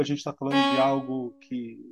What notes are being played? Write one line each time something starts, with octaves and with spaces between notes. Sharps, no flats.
C#4